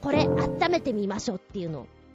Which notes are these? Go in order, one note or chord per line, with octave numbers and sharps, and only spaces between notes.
F1 F2 D3 F3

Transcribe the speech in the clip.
これ、温めてみましょうっていうの。